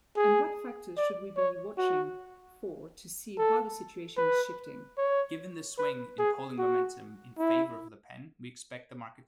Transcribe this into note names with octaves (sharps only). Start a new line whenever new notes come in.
G#4
D5
C#5
F#4
A4
B4
C#5
B4
G#4
F#4
E4